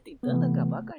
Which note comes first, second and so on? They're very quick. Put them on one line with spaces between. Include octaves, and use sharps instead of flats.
B3 C3 A3 E3